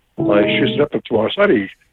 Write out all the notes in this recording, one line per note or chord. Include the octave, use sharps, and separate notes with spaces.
C#3 E4 E5
D#4 D#5
G#3
A4
B2
A3